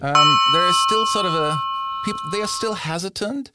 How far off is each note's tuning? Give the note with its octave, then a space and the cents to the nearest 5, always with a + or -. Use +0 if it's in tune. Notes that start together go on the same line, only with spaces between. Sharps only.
C#6 -45 E6 +0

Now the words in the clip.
Um, there is still sort of a people. They are still hesitant.